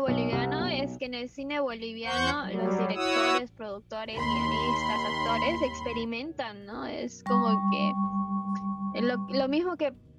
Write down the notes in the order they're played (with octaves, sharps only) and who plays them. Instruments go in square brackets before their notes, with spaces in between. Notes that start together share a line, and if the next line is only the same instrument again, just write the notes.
[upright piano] B1
C2
B1
[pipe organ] E2 C5 F#5 C#6 G6
F#3 G3
E4 F#4 C#5 F#5 D#6 E6
[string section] D#2 B5 C6
[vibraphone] G3 C#6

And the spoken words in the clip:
boliviano es que en el cine boliviano los directores, productores, guionistas, actores experimentan, ¿no? Es como que lo, lo mismo que